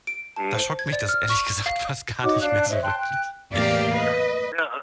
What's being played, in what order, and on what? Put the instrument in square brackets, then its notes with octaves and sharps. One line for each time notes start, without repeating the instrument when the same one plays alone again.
[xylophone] D7
A5
C5
G#6
D5
F6
C#6
F5
[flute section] D#4 F#4 C#5 D6
D4 F5 F#6
C5 C#5 D#5 E5
G5 A5 C6 F#6
G5 F#6
[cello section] E2 A2 A#3 G4 D5 F5
B4 D#5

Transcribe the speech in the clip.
Mhm. Da schockt mich das ehrlich gesagt fast gar nicht mehr so wirklich. Ja,